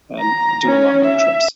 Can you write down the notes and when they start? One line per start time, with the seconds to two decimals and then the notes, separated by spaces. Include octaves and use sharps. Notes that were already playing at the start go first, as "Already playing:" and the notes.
0.20 A#5
0.65 C#4
1.05 E5